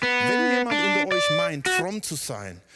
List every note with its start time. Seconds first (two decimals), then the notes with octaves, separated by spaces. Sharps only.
0.03 B3
0.71 D4
1.12 D5
1.66 F#4